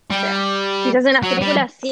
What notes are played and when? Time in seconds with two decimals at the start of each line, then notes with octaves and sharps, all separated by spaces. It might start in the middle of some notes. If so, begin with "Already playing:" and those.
0.11 G3
1.23 F#3
1.41 G3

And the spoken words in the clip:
O sea, quizás en las películas sí.